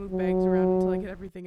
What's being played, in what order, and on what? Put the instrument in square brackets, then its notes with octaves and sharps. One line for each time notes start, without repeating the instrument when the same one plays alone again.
[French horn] F#3